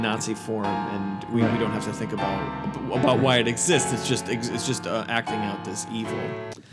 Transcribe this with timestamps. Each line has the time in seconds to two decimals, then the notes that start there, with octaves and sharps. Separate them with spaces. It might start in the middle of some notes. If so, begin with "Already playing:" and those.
Already playing: G#2 F3 A#3 G#5 A#5
0.64 G#2 F3 A#3 G#5 A#5
1.40 C#2 C3 D#3 G3 A#3
2.18 C#2 C3 D#3 G3 A#3 G5 A5
2.95 F2 C#3 F#3 A3
3.72 F2 C#3 F#3 A3 F#5 G#5
4.49 G#2 F3 A#3
5.27 G#2 F3 A#3 F#5 G#5
6.05 A2 F#3 A3